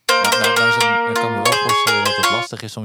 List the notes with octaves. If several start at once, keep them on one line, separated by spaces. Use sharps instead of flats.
A#3 C5
A#4
C5
A#3
A#4
A#3
F4
C#5
G#4 C5
C#5
G#4 A#4
C5
F4 C#5